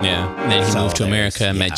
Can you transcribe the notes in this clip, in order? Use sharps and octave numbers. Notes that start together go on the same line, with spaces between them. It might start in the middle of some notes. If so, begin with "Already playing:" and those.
Already playing: F#2 D#3 G3 A#3 C#4
F#2 D#3 G3 A#3 C#4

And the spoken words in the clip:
yeah, and then he So moved to there's- America, met.